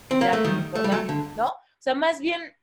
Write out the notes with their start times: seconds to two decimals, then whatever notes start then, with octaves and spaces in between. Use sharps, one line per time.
0.11 C4
0.21 A#3
0.33 A3
0.44 D#3 G3
0.75 A3
0.84 G3
0.92 F#3 A3
1.09 D3